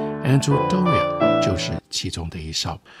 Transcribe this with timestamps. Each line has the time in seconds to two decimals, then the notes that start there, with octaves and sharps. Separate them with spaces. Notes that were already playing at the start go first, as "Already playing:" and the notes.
Already playing: D2 D3 A3
0.51 F2 D3 F3 C4 B4
0.86 D5
1.21 A2 E3 B3 D4 E5